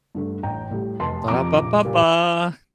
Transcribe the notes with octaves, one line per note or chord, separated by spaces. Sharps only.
G2 D3 A3
A1 G5 A#5
A2 G3
F1 A5 C6
F2 C3 F3 A#5 D6
A#1
A#2 G3 A#3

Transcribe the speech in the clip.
Ba-da-ba-ba-ba.